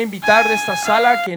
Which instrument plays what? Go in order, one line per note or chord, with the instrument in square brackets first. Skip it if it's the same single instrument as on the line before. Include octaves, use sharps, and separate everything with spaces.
[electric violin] G#5
F5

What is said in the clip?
invitar de esta sala que